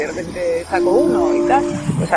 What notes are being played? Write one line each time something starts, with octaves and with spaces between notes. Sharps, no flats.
D4 F4